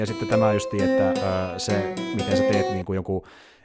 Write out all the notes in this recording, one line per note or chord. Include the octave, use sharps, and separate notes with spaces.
E4
C5
C4
B3
F#3
E4
B3
C4
F#4